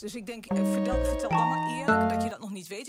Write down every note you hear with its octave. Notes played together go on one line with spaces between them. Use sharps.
G3 D#4 C#5
A#1 C5
E3 D#4 G5 A5 A#5 C#6
F#2 A3 D#5 F5 A5 E6 F#6